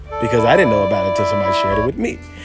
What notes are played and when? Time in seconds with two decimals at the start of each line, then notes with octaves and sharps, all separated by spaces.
0.11 A4 D5
0.38 E4
0.64 E4
0.91 E4
1.18 E5
1.44 E4
1.71 C#5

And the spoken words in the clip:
Because I didn't know about it until somebody shared it with me.